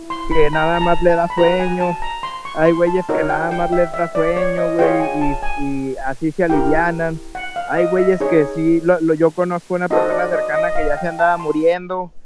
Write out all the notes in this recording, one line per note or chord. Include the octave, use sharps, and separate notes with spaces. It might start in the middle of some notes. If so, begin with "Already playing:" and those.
Already playing: E4
C6
B5
A#5
A#5
A5
A5
B5
F#4 B4 A#5
G#5
A5
A#5
C6
C#6
C6
A5
D#4 F#4 A#4 C#5
G5
G5
E5
E5
D5
C#5
D#5
F4 G#4 C#5 G5
G#5
A5
G#5
E4 G4 A#4 G5
F#5
F5
D#5
E5
D#4 G#4 C#5
D#4 F#4 A4 C5 D#5
D5
D#5
D#5
F5
G5
A5
C6